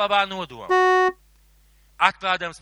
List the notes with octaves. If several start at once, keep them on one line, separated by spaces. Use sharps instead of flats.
F#4